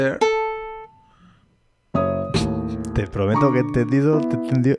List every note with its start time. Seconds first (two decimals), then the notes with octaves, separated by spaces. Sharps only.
0.21 A4
1.94 F#1 C#5 E5 D#6
2.34 D#2 A2
3.33 D3 A#5 C#6 D6
4.12 B3 E4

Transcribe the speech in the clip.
Air. Te prometo que he entendido, te he entendido